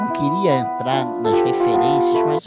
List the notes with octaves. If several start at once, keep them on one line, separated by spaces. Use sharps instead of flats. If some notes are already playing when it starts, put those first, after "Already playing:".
Already playing: B3 B4
E4
B3 B4
D4 F4
A4
F3 G4
F4
B3 F4
A3 B4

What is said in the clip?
não queria entrar nas referências, mas